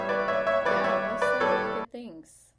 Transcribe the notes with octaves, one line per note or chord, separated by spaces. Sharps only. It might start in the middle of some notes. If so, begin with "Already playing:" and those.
Already playing: A2 G3 B3 C#5 E5
B4 D5
C#5 E5
C#5 E5
A2 G3 B3 B4 D5
C#5 E5
B4 D5
A2 G3 B3 A4 C#5